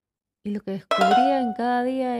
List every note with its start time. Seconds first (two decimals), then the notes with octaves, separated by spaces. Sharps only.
0.91 E5
1.01 F5
1.11 F#5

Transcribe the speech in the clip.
Y lo que descubría en cada día